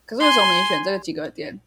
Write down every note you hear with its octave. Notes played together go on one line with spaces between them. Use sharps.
G#5 C6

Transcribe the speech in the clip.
可是为什么你选这个几个点？